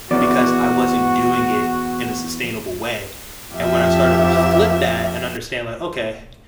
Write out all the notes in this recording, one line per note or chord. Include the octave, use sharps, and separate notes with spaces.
E2 F#4 D5
F2 F3 G4 E5